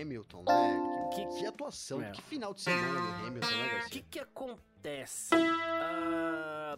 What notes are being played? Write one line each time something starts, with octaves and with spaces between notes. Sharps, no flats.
C4 D4 F4 A5
F3
A#3
E4